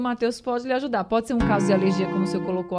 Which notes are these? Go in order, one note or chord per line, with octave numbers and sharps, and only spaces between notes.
C#3 E3 G3 D4 F4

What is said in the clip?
Matheus pode lhe ajudar. Pode ser um caso de alergia como o senhor colocou